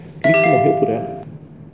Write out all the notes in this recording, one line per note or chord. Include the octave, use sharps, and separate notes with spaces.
E5
G4
F5